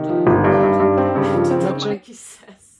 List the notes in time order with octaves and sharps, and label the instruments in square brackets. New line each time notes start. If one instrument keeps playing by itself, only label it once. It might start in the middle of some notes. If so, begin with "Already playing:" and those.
Already playing: [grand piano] C3 D#3
[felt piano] F3
G1
G2
G2
G2
C4
[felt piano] G2 [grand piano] C#3
[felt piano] F3
C4